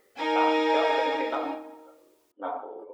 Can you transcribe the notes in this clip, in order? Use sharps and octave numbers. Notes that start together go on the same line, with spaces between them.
D#4 A#4 G#5